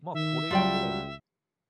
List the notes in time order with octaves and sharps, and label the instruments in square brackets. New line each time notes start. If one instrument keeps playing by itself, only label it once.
[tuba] D#3 [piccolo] E5
[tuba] C#2 [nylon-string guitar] F#3 G3 [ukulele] F4 D5 G5